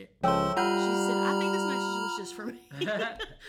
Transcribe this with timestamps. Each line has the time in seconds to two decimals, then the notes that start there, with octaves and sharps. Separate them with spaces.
0.23 C#2 F3 A4 C#5 E5 G5 C6 E6
0.57 G3 F4 F#5 A#5 B5 F6 G6